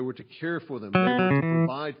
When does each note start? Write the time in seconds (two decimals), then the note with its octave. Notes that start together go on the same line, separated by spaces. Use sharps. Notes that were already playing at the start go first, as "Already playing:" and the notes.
0.95 F#3
1.07 B3
1.19 F#3
1.31 C#3
1.42 E3